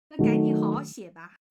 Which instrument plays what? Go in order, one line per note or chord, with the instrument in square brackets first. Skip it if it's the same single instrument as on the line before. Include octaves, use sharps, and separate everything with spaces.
[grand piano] D#3 F#3 A3